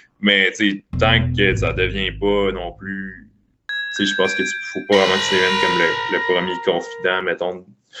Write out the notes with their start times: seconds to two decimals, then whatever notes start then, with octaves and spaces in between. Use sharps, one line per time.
0.93 E1
1.50 G#1
3.69 G#6
3.96 G6
4.25 D7
4.93 A#4 B5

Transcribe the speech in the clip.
Mais tu sais, tant que ça ne devient pas non plus. tu sais, Je pense qu'il ne faut pas vraiment que tu deviennes comme le, le premier confident, mettons,